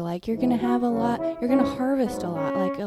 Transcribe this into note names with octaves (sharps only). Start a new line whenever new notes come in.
G#2 E3
F#4
E2 C#3 F#3
E4
G#2 E3 C#4
G#2 F#3 B3
C#4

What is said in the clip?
Like you're going to have a lot, you're going to harvest a lot, like a